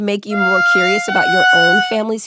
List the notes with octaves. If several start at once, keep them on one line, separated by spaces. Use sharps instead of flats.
F5
F#5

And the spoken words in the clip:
make you more curious about your own family's